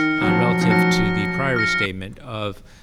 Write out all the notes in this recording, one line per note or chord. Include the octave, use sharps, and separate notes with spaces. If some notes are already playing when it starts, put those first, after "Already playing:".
Already playing: D#3 F6 A#6 C#7
F#3
F3
F3
F#3 F6 A#6 C#7
F6 A#6 C#7